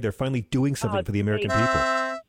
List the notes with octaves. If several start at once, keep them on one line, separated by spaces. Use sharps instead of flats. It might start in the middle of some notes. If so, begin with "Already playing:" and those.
C4 E5